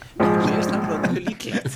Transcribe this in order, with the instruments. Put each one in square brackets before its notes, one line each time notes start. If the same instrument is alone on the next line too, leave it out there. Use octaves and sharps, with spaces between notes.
[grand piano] A#1 G#2 F3 G#3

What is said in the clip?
Nei, mér finnst hann bara mjög líklegt.